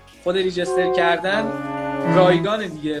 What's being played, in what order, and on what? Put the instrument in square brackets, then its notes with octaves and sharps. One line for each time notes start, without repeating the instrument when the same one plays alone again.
[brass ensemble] F#4 C5
C#3 D4
[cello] E3